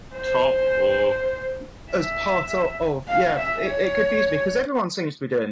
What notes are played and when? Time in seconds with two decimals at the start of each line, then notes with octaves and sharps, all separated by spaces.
0.16 C5
1.91 E5
3.08 F5
3.38 E5
3.67 C#5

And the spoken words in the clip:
top, or as part of, of yeah, it, it confused me because everyone seems to be doing